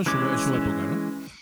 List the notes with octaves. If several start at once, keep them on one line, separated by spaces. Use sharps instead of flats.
E3 G#3 C#4 D6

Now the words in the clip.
En su, en su Sí. época, ¿no?